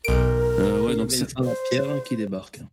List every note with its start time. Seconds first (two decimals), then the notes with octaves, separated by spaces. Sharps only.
0.04 B1 A#4 D7
1.44 C5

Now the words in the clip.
Euh, ouais, donc Vincent ça... Lapierre qui débarque.